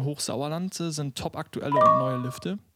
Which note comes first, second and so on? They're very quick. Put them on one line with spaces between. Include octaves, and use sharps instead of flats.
B5 D#5 D6 C#6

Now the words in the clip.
im Hochsauerland sind top aktuelle und neue Lifte